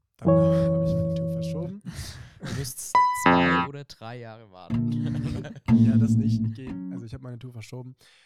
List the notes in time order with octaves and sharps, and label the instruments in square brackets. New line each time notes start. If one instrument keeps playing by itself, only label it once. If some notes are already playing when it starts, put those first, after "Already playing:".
[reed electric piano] F#2 E3 C#5
[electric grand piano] B5
F2
[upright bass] A#1 D3
A#1 A2
F#3 C#4